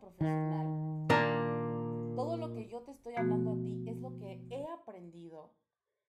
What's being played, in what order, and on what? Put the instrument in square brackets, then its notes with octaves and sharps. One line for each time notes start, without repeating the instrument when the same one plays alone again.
[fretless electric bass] D#3
[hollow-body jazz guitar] A#2 A#3 D4
[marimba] B2 F3 A3 B3 F#4